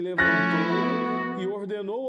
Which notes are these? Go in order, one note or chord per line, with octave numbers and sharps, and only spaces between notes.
F3 A3 C#4 E4 F#6 A6 A#6
B3 F#4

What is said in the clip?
levantou e ordenou